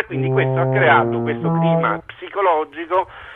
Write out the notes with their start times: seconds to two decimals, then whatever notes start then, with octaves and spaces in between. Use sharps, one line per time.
0.12 C3
0.84 A#2
1.43 E3